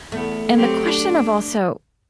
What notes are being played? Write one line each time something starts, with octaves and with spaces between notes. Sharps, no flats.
E2 A3 B3
F#3 C4 G4
D4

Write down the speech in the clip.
And the question of also